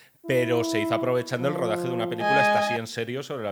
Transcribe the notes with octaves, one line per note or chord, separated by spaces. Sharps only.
E4
F3
G#3 D#5 G#5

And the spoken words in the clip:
pero se hizo aprovechando el rodaje de una película, está así en serio, sobre la